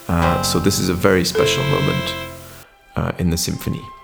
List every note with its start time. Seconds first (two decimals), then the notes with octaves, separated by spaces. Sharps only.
0.22 F#1 G3 G#3 C4
1.35 F1 F2 E4 A4 C5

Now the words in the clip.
Uh, so this is a very special moment uh, in the symphony